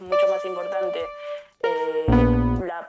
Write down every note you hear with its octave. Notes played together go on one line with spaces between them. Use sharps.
D5
A#4
A#1 B3